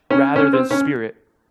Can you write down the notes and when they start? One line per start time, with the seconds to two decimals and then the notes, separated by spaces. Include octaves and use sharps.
0.10 C#4
0.36 C#4
0.53 C4
0.71 C#4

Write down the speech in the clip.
rather than spirit.